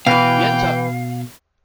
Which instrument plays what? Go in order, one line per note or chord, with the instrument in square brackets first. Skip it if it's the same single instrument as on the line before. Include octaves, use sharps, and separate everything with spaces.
[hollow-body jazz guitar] B2 [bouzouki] E3 B4 [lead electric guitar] F5 [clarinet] G5